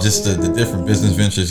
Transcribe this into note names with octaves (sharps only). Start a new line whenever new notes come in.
G#3
E4
C4
D#3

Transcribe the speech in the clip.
just the, the different business ventures